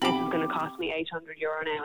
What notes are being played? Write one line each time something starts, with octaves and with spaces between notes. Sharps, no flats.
B1 C4 G4 G5 B5 D6